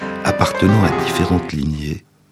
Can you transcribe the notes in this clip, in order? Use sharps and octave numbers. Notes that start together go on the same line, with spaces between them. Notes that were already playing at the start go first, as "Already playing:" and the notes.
Already playing: F2 D3 G3 C4 D#5
D5
C#5
C5
G4
E2 C3 F3 F#4
G#4
G4
F4